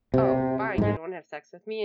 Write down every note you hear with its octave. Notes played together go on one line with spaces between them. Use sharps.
C3
G#2 G#3